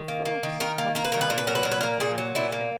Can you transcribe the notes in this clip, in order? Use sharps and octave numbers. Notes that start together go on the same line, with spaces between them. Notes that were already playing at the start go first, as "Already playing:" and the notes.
Already playing: D#3
A#3
A#3
D#3
D#3 A#4
A#3
A#3 A#4
B4
D#3 A#4
B4
A#2 A#4
B4
F#3 A#4
B4
A#2 A#4
B4
A#4
A#3
A#2 G#4
F#3
A#2 E4
A#3